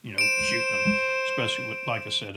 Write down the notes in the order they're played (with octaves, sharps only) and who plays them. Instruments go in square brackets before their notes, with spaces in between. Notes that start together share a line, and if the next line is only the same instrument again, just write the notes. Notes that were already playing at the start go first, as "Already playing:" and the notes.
[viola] C5 [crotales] D7 E7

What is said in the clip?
you know, shooting them, especially with, like I said,